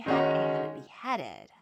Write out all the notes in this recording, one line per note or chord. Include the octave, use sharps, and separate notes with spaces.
D#3 G#3 C#4 D#4 F#4